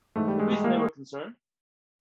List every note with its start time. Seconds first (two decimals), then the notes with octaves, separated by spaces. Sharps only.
0.16 G#2 E3 A3
0.28 G3
0.40 G#3
0.52 G#3
0.64 E3 A#3